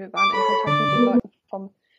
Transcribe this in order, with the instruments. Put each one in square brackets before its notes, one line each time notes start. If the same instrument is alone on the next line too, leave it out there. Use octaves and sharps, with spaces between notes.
[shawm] D6
[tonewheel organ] A4 C#5 [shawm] B5
[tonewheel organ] A4 C#5
[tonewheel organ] D3 [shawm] D5
[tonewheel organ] A#3 B3